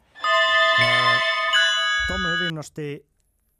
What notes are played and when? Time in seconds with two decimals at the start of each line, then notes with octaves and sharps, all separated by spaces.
0.24 E5 C6 D#6 A6
0.81 C#7
1.53 F#6 G#6 F#7